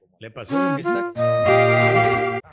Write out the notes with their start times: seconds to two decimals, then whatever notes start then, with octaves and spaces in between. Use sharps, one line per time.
0.50 C#4
0.84 F4
1.17 A#2 D#5
1.45 A#2 G4 F5